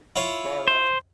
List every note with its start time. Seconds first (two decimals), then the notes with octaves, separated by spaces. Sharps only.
0.16 E4 F4 C#5
0.68 C5